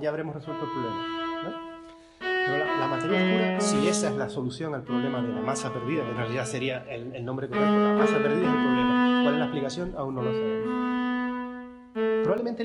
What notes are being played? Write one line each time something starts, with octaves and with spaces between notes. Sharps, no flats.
E4
F#4
E4
F#3
G#3
B3
A3
G#3
A3
B3
A3
B3
A3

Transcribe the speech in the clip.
ya habremos resuelto el problema. ¿no? Pero la, materia oscura, si esa es la solución al problema de la masa perdida, que en realidad sería el, el nombre correcto, la masa perdida es el problema. ¿Cuál es la explicación? Aún no lo sabemos. Probablemente